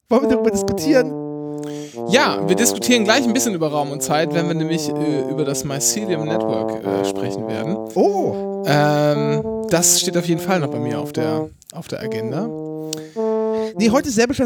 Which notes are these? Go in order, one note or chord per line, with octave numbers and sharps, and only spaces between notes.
A3
G3
D#3
D3
A#2
G2
A#2
C3
D3
D#3
D3
C3
A#2
A2
A2
G2
G2
A2
G3
A3
A3
F3
F3
F3
D3
D#3
A3
D#3
A3
F3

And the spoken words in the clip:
Wollen wir darüber diskutieren? Ja, wir diskutieren gleich ein bisschen über Raum und Zeit, wenn wir nämlich äh, über das Mycelium Network äh, sprechen werden. Oh. Ähm, das steht auf jeden Fall noch bei mir auf der, auf der Agenda. Nee, heute ist serbischer